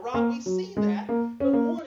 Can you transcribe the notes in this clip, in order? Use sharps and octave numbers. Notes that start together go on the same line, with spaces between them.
A#3
F#3
G#3
A#3
C#4
A#3